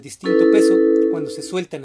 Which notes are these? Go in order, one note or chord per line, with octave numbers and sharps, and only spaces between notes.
C#4 D#4 E4 A4 B4